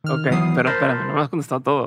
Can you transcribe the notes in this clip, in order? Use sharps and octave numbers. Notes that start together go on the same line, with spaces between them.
D#3 F6
E3 F#3 B3 D#6 C7
A#4 C5 A5 B5 C6